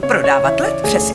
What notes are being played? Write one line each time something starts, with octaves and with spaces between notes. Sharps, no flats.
C#3 C#5
C#5
E3 E5
D5
D2 G#4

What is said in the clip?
prodávat let přes